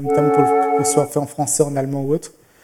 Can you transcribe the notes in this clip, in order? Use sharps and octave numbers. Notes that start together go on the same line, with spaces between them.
C#4 A4 F#5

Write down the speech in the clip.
notamment pour, pour soit fait en français, en allemand ou autre.